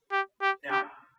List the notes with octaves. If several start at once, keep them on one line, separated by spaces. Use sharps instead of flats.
G4
G4
G4